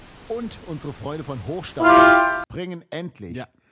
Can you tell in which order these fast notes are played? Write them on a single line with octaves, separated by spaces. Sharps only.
E4 F4 G4